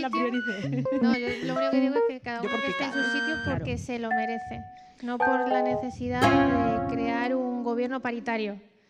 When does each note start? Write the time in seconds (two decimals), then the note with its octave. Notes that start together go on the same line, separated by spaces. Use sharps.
0.13 C#6
0.34 F#6
0.63 C#3
0.85 C5
1.02 A#3
1.14 C#7
1.43 E3
1.56 E5
1.73 C4
1.96 A#4
2.45 C#5
2.91 A#3 G6
4.11 F#5 A6
5.20 B3 G#5 A5 G6
5.51 G#3 G5
6.22 C4 C#4 F4